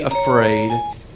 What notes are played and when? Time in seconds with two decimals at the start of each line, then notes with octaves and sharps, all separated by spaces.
0.11 C#5 A#5
0.70 G#5